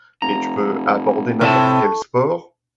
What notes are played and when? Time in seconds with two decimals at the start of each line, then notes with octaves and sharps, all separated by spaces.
0.22 F1 A#5
1.41 A2 C3 C4 A5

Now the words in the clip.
et tu peux aborder n'importe quel sport